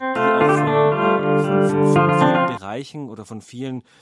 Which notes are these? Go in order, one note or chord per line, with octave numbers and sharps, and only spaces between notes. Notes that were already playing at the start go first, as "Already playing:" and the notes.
Already playing: C4
A3 F4
D3 F4
G4
F4
A3 D4
G3 F4
D3
G3
D3
F3 F4
F4
C4 D4
F4